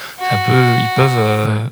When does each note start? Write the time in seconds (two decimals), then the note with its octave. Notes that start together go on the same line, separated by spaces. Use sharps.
0.19 F#4